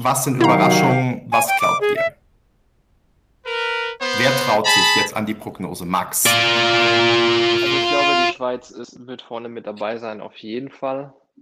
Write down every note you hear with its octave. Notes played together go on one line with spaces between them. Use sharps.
D#3 F#3 E4 G4 F5 F#5 A#5
G#5
G5
D6
G#4
E5
A#4 B4
B3 C5
G#4 A5 B5
F4 D5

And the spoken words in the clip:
Was sind Überraschungen? Was glaubt ihr? Wer traut sich jetzt an die Prognose? Max. Also ich glaube, die Schweiz ist, wird vorne mit dabei sein, auf jeden Fall.